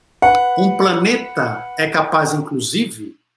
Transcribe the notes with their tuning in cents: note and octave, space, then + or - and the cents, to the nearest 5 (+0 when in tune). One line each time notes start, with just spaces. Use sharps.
B4 +0 F#5 -10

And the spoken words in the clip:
Um planeta é capaz, inclusive,